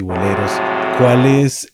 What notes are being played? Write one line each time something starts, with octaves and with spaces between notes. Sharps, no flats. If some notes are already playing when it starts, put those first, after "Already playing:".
F2 A2 C3 F#3 G#3